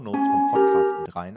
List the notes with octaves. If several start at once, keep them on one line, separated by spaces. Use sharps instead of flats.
C#4 G#5
G4 A#4